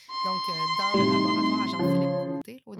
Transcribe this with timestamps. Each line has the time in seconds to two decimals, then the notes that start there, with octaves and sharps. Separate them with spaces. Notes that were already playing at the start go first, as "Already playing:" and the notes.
0.11 C6
0.94 A2 C3 G3 D#4
1.79 C#3 F3 C#5